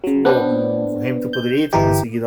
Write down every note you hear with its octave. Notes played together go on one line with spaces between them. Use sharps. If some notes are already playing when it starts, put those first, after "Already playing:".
C#3 F#3
B3 D4 C5 C#5 G5
G6
G1 E3 G4 D#5 A#5